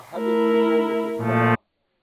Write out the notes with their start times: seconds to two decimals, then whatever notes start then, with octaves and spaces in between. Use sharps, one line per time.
0.14 A3 E4 A#4
1.20 A#2 F3 A3